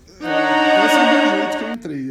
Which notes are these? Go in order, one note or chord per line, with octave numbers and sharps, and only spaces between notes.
D4 D#4 C#5 D#5 F#5 A#5